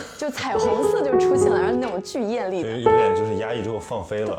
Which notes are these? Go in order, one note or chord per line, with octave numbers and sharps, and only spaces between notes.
A4
B4
A4
G#4
F#4
G#4
A4